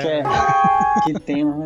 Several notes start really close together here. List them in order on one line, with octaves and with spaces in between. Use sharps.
G#4 C#6 G5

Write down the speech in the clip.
Que, é, que tem um.